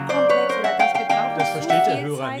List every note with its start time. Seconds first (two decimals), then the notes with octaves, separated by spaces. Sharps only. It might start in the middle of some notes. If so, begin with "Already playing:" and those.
Already playing: C#3 F#3 A#3
0.09 C5 D5
0.29 B4 C#5
0.49 A#4 C5
0.64 E5 F#5
0.79 F5 G5
0.94 F5 G5
1.09 D#3 G3 A#3 F5 G5
1.39 F5 G5
1.70 E5 F#5